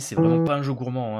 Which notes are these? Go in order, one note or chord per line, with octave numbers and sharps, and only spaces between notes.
E3